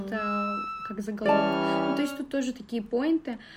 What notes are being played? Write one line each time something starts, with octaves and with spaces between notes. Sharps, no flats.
E6
E3 G3 C#4 D5 A5 F6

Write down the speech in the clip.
это как заголовок. Ну, то есть тут тоже такие поинты.